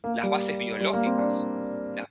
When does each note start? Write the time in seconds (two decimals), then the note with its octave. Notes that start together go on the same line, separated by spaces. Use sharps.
0.04 A#3
0.14 A#3
0.23 G3
0.80 G3
0.93 A#3
1.06 C4
1.18 D4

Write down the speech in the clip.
Las bases biológicas, las